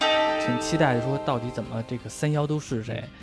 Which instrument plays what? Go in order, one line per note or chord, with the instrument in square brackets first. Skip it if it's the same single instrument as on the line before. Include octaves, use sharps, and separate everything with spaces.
[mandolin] D#4 G4 A4